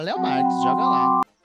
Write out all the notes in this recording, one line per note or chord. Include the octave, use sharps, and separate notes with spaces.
F#3 C4 F#4 F#5
G5
B5
C6
D6